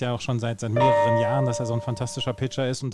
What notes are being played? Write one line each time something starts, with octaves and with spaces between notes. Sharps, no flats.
D5 A#5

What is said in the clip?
ja auch schon seit, seit mehreren Jahren, dass er so ein fantastischer Pitcher ist und